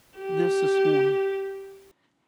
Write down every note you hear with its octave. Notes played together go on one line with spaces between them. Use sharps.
G4